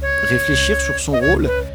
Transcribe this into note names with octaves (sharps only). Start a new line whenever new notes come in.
C#5
D#5
C#5
B4